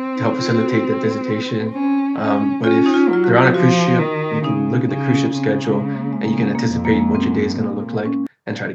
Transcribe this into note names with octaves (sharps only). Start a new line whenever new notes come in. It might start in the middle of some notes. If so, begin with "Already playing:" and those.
Already playing: C4
D#4
F4
F#4
C#4
C#4
C#4 F4
D#4
F4
F#3 F4
F#4
F3 F#4
D#3
C#3 D#4
C#3 C#4
C#3 C4
G#3
A#3
G#3
C#3 A#3
A#3
F2
A#3
G#3
A#3
F#2 C4
A#2
C#4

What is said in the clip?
to help facilitate that visitation. Um, but if they're on a cruise ship, you can look at the cruise ship schedule and you can anticipate what your day is going to look like and try to